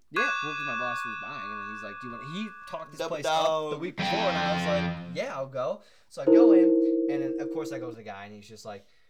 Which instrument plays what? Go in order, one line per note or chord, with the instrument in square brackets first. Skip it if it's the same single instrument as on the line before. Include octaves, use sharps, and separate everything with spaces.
[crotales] C#6 D6 F#6 G#6 D#7 E7
[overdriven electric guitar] F2 G5
[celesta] D#4 E4 A#4 C5